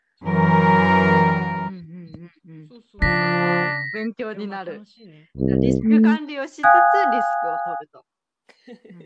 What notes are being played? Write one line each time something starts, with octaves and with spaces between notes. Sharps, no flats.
F#2 E3 A#4
C#3 F3 D4 A#6 B6
C2
A3
F5 G5 G#5 D#6 F#6 G#6